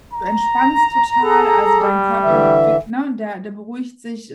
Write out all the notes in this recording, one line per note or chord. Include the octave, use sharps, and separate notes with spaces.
A#5
G#4 A4
G3
D3 E3 E5